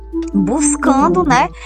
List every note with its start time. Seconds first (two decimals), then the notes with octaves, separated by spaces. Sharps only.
0.13 E4
0.33 D4
0.58 D4
0.83 C4
1.00 G3
1.08 F3
1.28 E3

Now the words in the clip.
buscando, né?